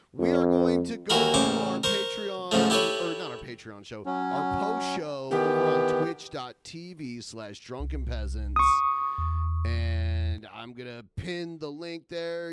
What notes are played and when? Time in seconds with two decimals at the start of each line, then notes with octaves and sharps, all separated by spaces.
0.19 F2
1.09 D#2 E3 F#4 A#4 B5
1.34 A1 C#3 C5 C#6 D6
1.83 A#4 C5 C#6
2.51 G#2 C#3 F3 A3
2.70 E4 G4 A4 B4 C#5
4.06 F#3 C#4
5.31 D#3 E3 B3 G4
7.80 C2
8.56 C#6 D#6
9.18 E2